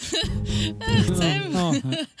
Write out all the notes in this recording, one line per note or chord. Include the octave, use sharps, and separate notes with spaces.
F#2
G#2
G#2
G#2
C#3